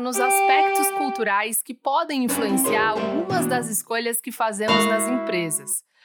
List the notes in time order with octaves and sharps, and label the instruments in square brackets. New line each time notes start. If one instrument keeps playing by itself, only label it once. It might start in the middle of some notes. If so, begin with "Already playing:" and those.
[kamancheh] G4 G5
[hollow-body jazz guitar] C#4 D4 B4 D5 B5
C4 E4
D2 D#4 G#4 A#4 C#5 C6
G3 A3 A#3 C5 D5 E5
B2 E3 B3 D4
[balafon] G#3 A#4 [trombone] E4 [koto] F#4 F5 A#5 [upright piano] B5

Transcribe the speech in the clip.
nos aspectos culturais que podem influenciar algumas das escolhas que fazemos nas empresas.